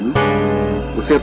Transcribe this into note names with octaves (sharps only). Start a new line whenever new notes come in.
G2 C#3 G#3 B3 D4